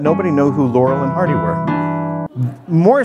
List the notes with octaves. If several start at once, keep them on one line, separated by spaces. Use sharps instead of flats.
G2 C#4
G2
E3
E3
E3 D4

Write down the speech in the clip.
nobody knew who Laurel and Hardy were. More